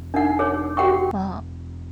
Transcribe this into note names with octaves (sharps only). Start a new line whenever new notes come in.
D4 D#4 F#5
G#4 C#5
F#4 G4 F#5 G5 C#6